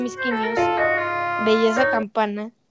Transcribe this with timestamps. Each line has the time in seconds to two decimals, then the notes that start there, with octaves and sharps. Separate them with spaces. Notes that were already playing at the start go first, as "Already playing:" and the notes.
Already playing: F#4
0.18 C5
0.31 A4
0.44 A#4
0.57 F4 A4
0.77 F#4 D#5
0.98 F4
1.77 D#4 C#5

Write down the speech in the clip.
mis quimios, veía esa campana